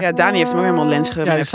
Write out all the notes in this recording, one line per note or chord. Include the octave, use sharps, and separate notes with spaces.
B3